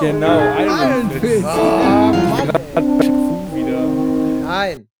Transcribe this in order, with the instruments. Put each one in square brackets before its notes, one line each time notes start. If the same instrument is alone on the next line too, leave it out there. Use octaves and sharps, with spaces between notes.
[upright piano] G#3
B1
G#4
D#4
D6
C4
[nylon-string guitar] D#2
B2
E4 A4
G2 C4 E4 G#4 F#5
F2 F#3 G#3 F4 F5
C#3
[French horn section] C4 D4
D#3 C4